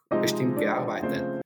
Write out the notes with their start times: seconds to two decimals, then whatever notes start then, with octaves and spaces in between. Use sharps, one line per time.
0.11 C3 F3 G#3 C4 D#4 D#5
0.57 D4 D5
1.02 C#3 F3 A3 C4 C5